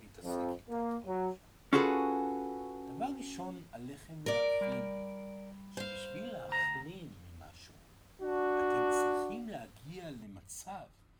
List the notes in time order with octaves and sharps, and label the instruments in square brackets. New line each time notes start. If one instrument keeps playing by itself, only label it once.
[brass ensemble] F2
A#3
F#3
[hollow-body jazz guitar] C#4 F4 F#4 G#4 A4 B4
[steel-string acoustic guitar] A#4 D5
[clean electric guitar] G3
[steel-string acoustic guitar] C5 F5
[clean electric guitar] D2 A#5
[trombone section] D4 F#4